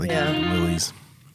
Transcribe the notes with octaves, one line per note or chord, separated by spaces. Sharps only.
F4
D#4
F4